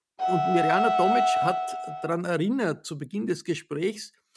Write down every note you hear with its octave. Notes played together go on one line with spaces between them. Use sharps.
E5 F#5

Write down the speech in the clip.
Und Mirjana Tomic hat daran erinnert, zu Beginn des Gesprächs,